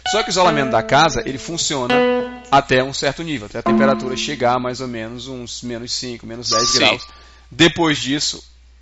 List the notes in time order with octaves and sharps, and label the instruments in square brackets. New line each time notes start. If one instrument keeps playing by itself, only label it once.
[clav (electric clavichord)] F#5
A3
B3
[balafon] A3 F4
D6